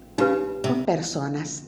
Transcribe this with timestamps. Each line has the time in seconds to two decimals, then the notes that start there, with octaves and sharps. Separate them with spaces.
0.18 C#3 D#4 G4 B4
0.64 C3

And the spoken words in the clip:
con personas